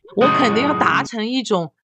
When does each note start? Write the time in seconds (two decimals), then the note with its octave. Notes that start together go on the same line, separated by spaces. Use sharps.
0.21 C#2 F#2 A2 G#3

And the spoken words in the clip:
我肯定要达成一种